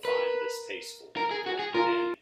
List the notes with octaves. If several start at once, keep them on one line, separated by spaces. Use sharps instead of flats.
A#4 B4
A#4
G#4
F#4
G#4
F4 A#4